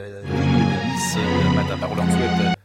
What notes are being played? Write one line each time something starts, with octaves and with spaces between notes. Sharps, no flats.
F2 C#3 F#3 A#3 G#5
A#5
F2 C#3 F3 B3 B5
F2 F3 G#3 F#5